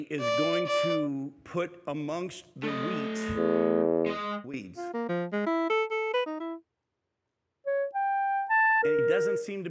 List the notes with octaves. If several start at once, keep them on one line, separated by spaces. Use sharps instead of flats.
D5
D5
A3 D#5
E2
G#3 D#5
F4
A#3
F3
G#3
E4
A4
A4
B4
D#4
E4
C#5
G5
A5
A#4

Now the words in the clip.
is going to put amongst the wheat weeds. And he doesn't seem to